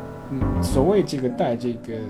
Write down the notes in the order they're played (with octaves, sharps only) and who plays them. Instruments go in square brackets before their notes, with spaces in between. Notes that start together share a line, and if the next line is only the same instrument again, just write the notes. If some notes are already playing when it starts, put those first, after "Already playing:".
Already playing: [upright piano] F1 F2 E3 A3
[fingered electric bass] G1 G2 [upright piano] D2 C3 G3 C4
[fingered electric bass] F2
G1 G2